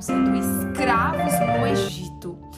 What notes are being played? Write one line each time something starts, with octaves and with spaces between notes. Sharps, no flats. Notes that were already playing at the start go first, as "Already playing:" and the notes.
G3 C4 F4
G3
G2
G3
F2 D4 G4
F2
F3 D5
F5
D5
F3 F5
D5
A#2 F5
A#4 D5
G3
G4